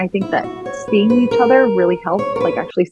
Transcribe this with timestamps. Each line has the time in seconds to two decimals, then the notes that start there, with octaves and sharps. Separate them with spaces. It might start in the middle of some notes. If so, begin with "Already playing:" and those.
0.21 E4
0.44 F#4
0.66 C#5
0.88 B4
1.10 B4
1.31 A#4
2.19 C#5
2.36 A#4
2.40 B4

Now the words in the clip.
I think that seeing each other really helped, like actually